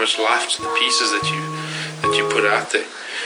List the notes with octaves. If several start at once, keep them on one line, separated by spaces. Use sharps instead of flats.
E4 A#4 C#6
D#3
E4 G#4 C5 C#6